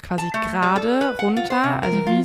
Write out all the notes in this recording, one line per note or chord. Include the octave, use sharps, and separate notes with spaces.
A5
A3
G3
A4
B4
F#5
F4
C5
C3
A#4
F4